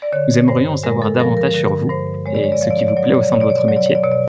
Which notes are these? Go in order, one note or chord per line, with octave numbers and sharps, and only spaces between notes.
D5
D3 C#5
G2 C5
G#3 A#4
A4
F3 A#4
A#4
D3 A#4
G2 C5
G#3 C#5
D5
C#5
D5
F3 C#5
D5
C#5
D5
F#3 C#5
D5
C#5
D5
B2 C#5
D5
C#5
D5
F#3 C#5
D5
C#5
D5
B2 C#5
D5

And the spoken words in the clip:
nous aimerions en savoir davantage sur vous et ce qui vous plaît au sein de votre métier.